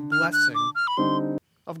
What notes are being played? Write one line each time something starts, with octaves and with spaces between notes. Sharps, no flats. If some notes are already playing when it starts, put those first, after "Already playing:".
Already playing: D3
F6
F#6
D6
F6
B5
D3 G3 C4 D#4 C6